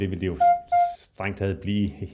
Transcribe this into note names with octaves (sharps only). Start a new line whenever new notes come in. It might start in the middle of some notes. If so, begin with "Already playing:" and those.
F5
F5